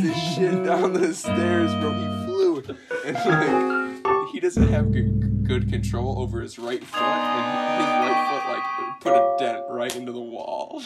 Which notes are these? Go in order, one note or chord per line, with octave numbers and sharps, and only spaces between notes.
E4 F4
F#3
G2 A#3 E4 D#5
B4
F5
D#3 A#4 F6 G#6
C4 F#4 G#4
F6
G4 A5 C#6
C2 F2 G#2 A3
B3 D4 D#4 G#5 C6 D#6 G#6 F7
G5 D6
C#6 B6 D#7
F4 G4 C#5 F5 D6